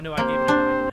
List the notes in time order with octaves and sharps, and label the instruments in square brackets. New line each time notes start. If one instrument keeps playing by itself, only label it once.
[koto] A#3 [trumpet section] C4 G4 C5
[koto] D4